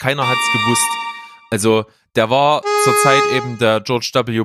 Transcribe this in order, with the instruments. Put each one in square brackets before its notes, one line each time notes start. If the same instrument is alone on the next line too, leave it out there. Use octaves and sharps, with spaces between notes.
[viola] A#5 D6
[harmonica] G#4